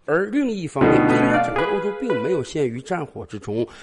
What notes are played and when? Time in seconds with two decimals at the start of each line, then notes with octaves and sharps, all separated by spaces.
0.81 D2 B2 D3 D#3 F3
1.06 B2 A3 B3
1.34 D5 F5
1.56 G#4 B4
2.10 B4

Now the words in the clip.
而另一方面，虽然整个欧洲并没有陷于战火之中，